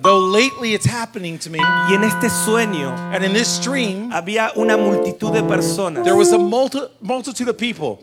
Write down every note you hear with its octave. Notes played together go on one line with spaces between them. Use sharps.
C#6
F3 B5 F#6
A3 D4 F4 A4 C5
D2 D3 E3
F4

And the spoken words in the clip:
though lately it's happening to me. Y en este sueño And in this dream, había una multitud de personas there was a multi- multitude of people.